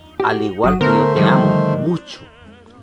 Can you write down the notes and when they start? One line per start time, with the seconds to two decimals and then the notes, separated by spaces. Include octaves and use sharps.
0.20 F#4 G4
0.64 G1 F#3 F#4 D#6
0.81 D3 A3 B3 A#4 C5
1.16 D#3 F3 G3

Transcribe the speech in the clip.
al igual que yo te amo, mucho.